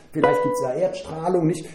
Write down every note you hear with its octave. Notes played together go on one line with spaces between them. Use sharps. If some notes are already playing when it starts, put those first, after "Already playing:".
B4